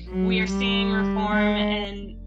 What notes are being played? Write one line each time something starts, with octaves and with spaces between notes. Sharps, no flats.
F#3
G3
G#3